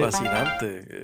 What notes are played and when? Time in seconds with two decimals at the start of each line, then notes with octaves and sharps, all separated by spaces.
0.13 G3
0.25 F5
0.35 A2 G5
0.46 F5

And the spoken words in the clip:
Fascinante.